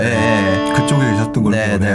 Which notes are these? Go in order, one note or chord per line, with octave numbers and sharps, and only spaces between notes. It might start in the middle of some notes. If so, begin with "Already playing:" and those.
A3 D4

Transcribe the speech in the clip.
예, 네. 예. 그쪽에 계셨던 걸로 네, 네.